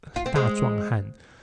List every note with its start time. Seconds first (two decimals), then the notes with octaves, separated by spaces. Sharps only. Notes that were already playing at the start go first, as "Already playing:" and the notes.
0.16 F4
0.26 C4
0.36 G#3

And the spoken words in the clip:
大壮汉。